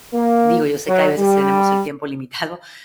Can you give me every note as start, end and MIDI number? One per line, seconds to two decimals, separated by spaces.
0.14 0.58 58
0.87 1.08 54
1.17 1.80 55